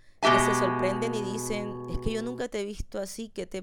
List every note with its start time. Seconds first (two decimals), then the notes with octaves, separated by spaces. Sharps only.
0.23 B2 G#3 G4 E5 G#5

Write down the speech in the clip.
que se sorprenden y dicen, es que yo nunca te he visto así, ¿qué te